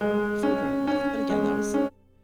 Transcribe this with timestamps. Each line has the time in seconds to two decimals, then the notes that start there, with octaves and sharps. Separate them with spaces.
0.01 G#3
0.43 C#4
0.87 C#4
1.30 G#3
1.74 C#4